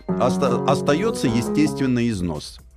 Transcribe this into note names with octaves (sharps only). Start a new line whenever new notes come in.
F#2
F#3
C#3
F#2
C#3
B3
C#2
G#3
C#3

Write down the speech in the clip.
Оста- остается естественный износ.